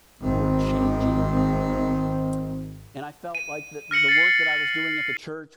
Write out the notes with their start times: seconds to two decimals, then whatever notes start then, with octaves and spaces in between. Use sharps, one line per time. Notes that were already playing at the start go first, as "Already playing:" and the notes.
0.22 G#1 D#3 C4
3.35 D#7
3.91 F6 A#6 C#7 F#7
4.08 A6 C7